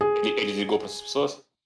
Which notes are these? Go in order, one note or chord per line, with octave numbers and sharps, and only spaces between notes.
G#4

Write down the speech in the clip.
Ele, ele ligou para essas pessoas?